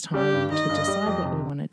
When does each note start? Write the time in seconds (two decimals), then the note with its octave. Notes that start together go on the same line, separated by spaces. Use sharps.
0.14 G3 G4
0.33 G2
0.51 D#3 D#5
0.69 G2
0.87 G3
1.06 F2
1.25 C3